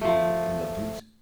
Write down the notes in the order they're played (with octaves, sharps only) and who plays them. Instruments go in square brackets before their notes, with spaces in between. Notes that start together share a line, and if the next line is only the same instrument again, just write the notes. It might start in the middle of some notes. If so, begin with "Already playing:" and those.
[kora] F3 A3